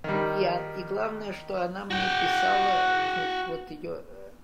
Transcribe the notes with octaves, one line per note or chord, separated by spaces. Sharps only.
D#3 G3
F#4 G5